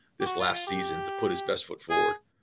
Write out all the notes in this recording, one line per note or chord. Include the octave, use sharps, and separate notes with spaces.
G4
F#4
F4
F4
G4
G#4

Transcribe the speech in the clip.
this last season to put his best foot forward